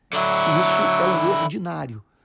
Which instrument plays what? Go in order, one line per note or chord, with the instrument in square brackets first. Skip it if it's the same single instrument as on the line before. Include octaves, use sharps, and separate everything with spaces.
[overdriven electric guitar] D3 E4 [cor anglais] F#3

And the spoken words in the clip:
Isso é o ordinário.